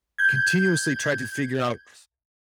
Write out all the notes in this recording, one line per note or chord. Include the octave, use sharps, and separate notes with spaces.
G6 G#6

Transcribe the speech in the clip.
continuously try to figure out.